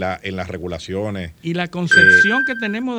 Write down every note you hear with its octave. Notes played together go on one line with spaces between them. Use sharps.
G6